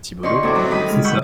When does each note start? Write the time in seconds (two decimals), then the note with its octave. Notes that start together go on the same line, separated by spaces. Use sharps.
0.23 D2 C#4 D#4 C6 C#6
0.43 A2 C3 E4 F#4 D6
0.55 F#3 C#4 F#4
0.71 D#3 G3 B5 D#6
0.88 G#3 F6
1.04 F#5 B5 C#6 E6 G6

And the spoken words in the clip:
Thibaudot. C'est ça.